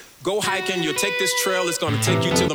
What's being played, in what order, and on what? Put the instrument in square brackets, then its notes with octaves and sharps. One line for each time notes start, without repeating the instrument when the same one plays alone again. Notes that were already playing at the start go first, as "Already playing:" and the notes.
[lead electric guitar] F#4
B4
A2
[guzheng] C3 E3 A#5
[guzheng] F2 [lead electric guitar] B3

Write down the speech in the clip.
go hiking. You'll take this trail. It's going to take you to the